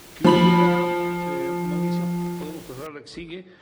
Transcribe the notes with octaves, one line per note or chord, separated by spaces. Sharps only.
F3 B5 F#7